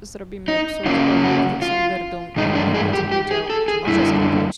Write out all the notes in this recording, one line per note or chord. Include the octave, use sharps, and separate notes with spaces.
D#4
C#3 F#3 A#3 C#4 F4
F#4
F4
G2 D#3 G#3 D#4
D4
G#4
G4
G4
G#4
A4
G#4
F#2 D3 G3 E4